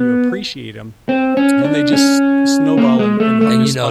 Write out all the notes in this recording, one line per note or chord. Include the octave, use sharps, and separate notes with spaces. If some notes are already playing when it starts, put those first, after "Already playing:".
Already playing: B3
C4
C#4
D4
C#4
A#3
G#3
A3
A3